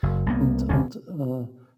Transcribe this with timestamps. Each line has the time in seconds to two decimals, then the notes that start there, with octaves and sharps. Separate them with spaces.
0.03 F#1
0.26 C2 A#3 B3
0.69 E1 C#2 D3 C#4